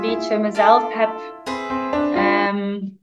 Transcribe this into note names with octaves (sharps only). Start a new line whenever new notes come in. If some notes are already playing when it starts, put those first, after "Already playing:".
Already playing: F4 G#4 E5 G#5
E4
D4 F4 A4
C4 G#4 B4 E5
C4
D4
F4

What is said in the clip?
beetje mezelf heb... ehm,